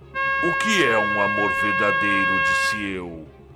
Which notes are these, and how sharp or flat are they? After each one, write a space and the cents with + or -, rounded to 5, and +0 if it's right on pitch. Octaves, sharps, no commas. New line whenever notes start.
C#5 -35